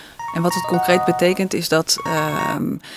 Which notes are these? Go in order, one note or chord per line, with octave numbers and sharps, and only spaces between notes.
A#5
C#6
A#5
D#5
F#5
D#5
C#6
A#5
C#6
C#6
A#5